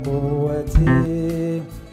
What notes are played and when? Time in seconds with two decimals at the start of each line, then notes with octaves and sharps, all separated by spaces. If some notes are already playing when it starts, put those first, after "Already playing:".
Already playing: C3
0.75 D#3
0.86 C3